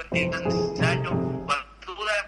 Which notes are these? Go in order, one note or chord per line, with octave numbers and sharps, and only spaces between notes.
F1 F2 E3 C5
F1 F2 E3 G#4
F1 F2 C3
F1 F2 C3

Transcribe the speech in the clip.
entiendas necesario, cuando tú,